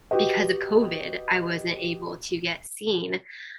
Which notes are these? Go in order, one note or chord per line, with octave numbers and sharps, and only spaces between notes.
F#4 G4 B4 D#5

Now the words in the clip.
because of covid i wasn't able to get seen